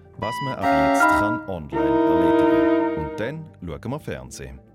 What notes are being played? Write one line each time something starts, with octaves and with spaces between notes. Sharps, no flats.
B5
C#4 G4 E5 F5 A#5
D#4 B5 F6
D#4 E4 A#4